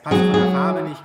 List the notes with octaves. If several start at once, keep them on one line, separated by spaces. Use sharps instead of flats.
F#3 G#4
G#4